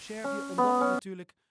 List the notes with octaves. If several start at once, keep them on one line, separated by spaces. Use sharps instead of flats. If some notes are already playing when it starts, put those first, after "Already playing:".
C#4
B3
C#4